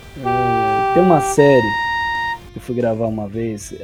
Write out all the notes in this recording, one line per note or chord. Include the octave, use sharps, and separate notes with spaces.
G4
A#5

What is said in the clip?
É, tem uma série que eu fui gravar uma vez.